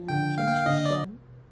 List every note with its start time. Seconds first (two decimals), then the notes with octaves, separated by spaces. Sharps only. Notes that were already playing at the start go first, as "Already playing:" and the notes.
Already playing: F3
0.08 D3 G5
0.38 A#3 F5
0.47 G5
0.57 F5
0.66 D3 D#5
0.85 D5